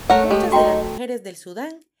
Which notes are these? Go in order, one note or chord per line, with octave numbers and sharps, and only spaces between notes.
A3 A#4 C#5 F#5
G#3 G4 A4
D#4 F#4 G5 A#5 C#6